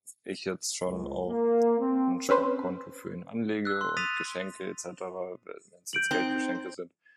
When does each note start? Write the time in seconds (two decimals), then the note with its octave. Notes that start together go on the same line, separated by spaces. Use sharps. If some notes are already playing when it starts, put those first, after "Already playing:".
0.87 C#2
1.29 A#3
1.79 C4
2.29 C4 C#4 B4 C5
3.65 E6 F#6
3.81 C6
3.97 D#6 A6 B6 D#7 F7
5.93 G6 D7 F#7
6.11 C4 D#4